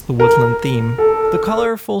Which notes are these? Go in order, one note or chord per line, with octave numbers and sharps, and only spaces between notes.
A#4
A4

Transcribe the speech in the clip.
the woodland theme. The colorful